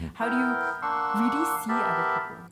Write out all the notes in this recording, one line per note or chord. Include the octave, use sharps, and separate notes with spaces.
B3 E4 A#4 G5
A#3 D4 F#5 C6 C#6 E6
B3 G4 A#4 E5 A5 B5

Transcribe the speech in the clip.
How do you really see other people?